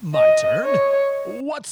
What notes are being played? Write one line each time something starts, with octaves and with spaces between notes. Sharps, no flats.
D#5
C#5